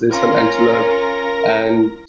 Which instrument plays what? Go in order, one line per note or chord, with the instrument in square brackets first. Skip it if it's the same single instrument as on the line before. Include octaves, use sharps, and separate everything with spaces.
[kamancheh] C#4 F4 [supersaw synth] A#4 A#6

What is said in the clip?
There's some antelope, and